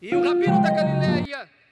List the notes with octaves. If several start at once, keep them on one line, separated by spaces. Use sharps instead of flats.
F4
C2 F3 G#3 C5 G5
D#5
C#2 F#3
G2 A#2 F3